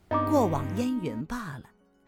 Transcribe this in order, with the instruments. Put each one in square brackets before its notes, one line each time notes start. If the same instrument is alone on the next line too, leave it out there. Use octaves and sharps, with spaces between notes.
[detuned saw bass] G2 [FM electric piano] B3 C4 D4 [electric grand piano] D#4 [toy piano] D#5 A#5 D6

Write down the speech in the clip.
过往烟云罢了，